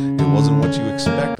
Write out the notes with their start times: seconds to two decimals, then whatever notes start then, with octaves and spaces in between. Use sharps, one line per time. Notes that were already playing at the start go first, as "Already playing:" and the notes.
Already playing: C#3
0.19 D3
0.62 C#4
1.06 A#3